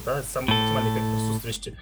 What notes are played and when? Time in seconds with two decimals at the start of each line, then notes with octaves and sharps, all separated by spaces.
0.48 A2 A4